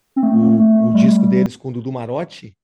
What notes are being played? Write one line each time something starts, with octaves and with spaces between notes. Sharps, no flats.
C4
A3
A3
G3